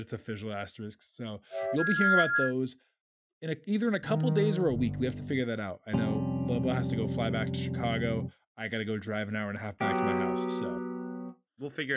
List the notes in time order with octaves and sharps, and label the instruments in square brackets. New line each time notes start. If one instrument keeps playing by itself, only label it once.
[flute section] G4 C#5 E5
F6 G#6
[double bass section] D#3
G1
[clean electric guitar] F2 C3 G3 C#4
[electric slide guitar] F#3 B3 G4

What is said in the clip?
it's official asterisks. So you'll be hearing about those in a, either in a couple days or a week. We have to figure that out. I know Lobo has to go fly back to Chicago. I got to go drive an hour and a half back to my house. So we'll figure